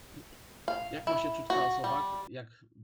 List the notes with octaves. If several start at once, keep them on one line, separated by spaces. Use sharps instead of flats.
F5
E4
F#4
G3